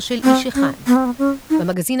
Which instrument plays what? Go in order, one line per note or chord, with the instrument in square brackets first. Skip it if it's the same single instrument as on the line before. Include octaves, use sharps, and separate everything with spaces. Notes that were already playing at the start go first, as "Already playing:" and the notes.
[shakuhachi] C4
C#4
B3
C4
B3
C#4
D#4